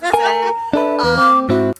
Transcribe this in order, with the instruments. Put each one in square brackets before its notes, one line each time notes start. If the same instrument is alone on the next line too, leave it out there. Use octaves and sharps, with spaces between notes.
[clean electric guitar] A#4 G#5 [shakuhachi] A#5
[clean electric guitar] D4 A4 B4 [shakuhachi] E5
[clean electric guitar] E2 [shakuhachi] B4
[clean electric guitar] C4 [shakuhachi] D6
[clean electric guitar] G#2 C4 E4 [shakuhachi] F#4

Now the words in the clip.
to say. Um,